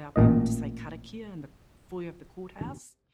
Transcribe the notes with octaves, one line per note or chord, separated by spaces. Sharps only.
A1 A#2 D#5